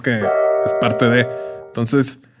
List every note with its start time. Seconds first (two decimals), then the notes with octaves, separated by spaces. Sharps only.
0.21 G4 A#4 C#5 D#5 E5 F#5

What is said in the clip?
que es parte de. Entonces,